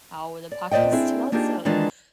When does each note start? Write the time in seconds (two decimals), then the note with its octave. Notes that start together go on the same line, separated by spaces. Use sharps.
0.51 D5
0.71 A#2 C5 D5 D#5 G5
0.92 C4 D4 E4 G#4
1.32 A#3 D4 D#4 F4 G4 G#4
1.65 D#3 E3 G#3 D4 F4